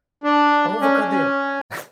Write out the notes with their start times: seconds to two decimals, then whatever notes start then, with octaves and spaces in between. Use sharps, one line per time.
0.24 D4
0.81 C#4
1.11 C#4